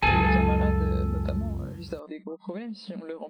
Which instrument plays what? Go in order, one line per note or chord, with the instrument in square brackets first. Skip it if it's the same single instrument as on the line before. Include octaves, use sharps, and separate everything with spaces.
[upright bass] C#2 F#2 [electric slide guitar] A4 G#5 A5